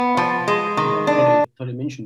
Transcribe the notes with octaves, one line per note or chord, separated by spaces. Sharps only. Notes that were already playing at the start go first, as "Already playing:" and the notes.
Already playing: B3
F3
G#3
D#3
D4